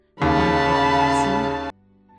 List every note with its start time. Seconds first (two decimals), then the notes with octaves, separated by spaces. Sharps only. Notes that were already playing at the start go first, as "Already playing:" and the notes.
0.22 D#2 C#3 F5 A5 B5